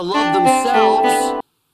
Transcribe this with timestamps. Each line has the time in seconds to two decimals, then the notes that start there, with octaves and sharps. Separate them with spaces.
0.14 D4 G4
0.45 C4
0.74 A3 G4
0.90 E4
1.04 B3 D4
1.20 C4